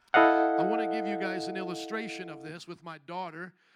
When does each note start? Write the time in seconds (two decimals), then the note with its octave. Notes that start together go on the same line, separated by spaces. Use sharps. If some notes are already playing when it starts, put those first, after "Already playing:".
0.14 E4 A4 D#5 F5 F#5